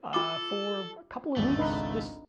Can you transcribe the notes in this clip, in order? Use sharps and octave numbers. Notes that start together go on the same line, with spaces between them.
F4 A4 D6
G#1 E2 G2 A3
G#1 C#2 D4 D#4 B4